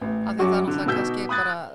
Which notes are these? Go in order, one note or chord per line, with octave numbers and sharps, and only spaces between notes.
A1
F#2 F#3 F#4 C#6 D6
D3
B2 D#4 F#4 E6 G6 B6
B5 D#6 F#6 G#6 A6